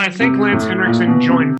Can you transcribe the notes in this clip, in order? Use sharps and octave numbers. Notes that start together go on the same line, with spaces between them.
C3
A2
A#2
B2
C3